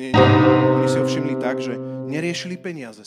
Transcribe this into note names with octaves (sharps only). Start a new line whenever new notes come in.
C3 B3 D#4